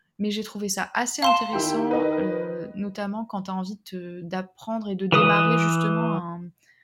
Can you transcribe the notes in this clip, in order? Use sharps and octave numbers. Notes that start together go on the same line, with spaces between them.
F5 A5 C6 E7
D#3 E4 G4 G5
B4 D#5
E3 B4 D#6